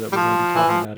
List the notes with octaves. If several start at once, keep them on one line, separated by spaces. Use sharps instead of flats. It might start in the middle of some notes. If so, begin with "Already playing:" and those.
G3
F3
E3
F3